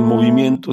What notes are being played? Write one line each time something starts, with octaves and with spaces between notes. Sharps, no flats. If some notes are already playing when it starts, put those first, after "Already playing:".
Already playing: A3